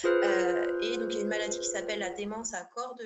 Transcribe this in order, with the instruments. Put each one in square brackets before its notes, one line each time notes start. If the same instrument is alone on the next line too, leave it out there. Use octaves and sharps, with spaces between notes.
[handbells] F4 G#4 B4 C5 F6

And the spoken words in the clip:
Euh, et donc, il y a une maladie qui s'appelle la démence à corps de